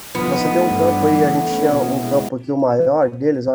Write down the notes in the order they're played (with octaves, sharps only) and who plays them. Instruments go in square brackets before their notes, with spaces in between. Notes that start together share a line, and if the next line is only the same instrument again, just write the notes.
[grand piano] F3 [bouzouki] B3
[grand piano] D#4
A3
G2
D4
E3
A3
A3
C#4
B2
E4
G#3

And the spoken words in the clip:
Você tem um campo aí, a gente tinha um campo aqui, o maior deles, eu